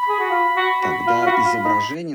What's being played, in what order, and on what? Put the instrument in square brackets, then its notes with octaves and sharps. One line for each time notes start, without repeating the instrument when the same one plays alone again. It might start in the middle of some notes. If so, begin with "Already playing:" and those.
Already playing: [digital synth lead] B5
[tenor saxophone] G#4
F#4
F4
F#4
F#4
F4
F4
F#4
F4
D#4